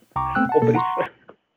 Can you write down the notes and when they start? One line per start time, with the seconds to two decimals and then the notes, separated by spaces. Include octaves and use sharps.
0.16 C2 G5 A#5 C#6 D6
0.35 A3 B3 C4 G5 E6 F#6
0.49 F#5 A5
0.62 B2 A#3 A4
0.75 F#5 A#5 C6 C#6